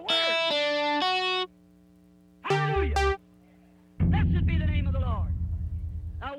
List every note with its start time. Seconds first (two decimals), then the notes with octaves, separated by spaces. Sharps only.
0.10 E4
0.51 D4
1.02 F#4
2.50 D3 G4
2.76 D2
2.96 C#2 G4
4.00 D#1 G#1 F2